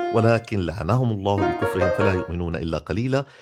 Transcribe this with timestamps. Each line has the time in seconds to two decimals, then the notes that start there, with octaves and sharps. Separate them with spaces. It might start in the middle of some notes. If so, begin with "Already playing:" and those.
Already playing: F4
1.38 D#4
1.42 F4
1.62 A#4 C#5
1.81 C5 D#5
2.00 A#4 C#5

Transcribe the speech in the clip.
ولكن لعنهم الله بكفرهم فلا يؤمنون إلا قليلا.